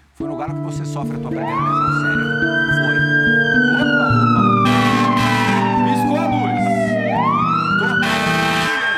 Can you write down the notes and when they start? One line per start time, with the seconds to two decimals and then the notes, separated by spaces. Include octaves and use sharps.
0.20 E4
0.48 D3
0.76 D3
1.03 A#3
1.31 E4
1.59 D3
1.87 D3
2.15 A#3
2.42 E4
2.71 D3
2.98 D3
3.27 A#3
3.54 B3
3.82 D4
4.10 A#2
4.38 G3
4.65 B3
4.92 D4
5.20 A#2
5.48 G3
5.76 B3
6.04 D4
6.31 A#2
6.59 G3
6.88 A#3
7.15 E3
7.43 E3
7.71 G3
7.98 A#3
8.27 E3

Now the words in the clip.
Foi no Galo que você sofre a tua primeira lesão séria, né? Foi. Opa, opa, opa. Piscou a luz. Tocou.